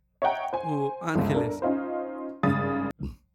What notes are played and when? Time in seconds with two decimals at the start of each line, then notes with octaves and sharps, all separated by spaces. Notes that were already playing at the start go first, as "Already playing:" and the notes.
0.22 C#5 D#5 E5 F#5 G5 A#5
0.53 C5 G#5
1.15 G1 C#2
1.34 D4 A4 A#4
1.62 C#4 D#4 F4 C5
2.43 G#1 G2 C#3 D#6 A6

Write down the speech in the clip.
¿O ángeles?